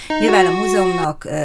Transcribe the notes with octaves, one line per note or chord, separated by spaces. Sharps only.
D#4
F#4